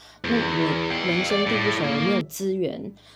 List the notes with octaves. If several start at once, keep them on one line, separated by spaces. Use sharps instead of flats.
E2
F5 G5
D5
A2
A#3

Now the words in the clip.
那我人生地不熟，我没有资源，